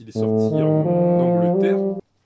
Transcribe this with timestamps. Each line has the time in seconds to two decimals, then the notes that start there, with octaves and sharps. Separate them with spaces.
0.15 A2
0.50 D#3
0.85 F3
1.55 G3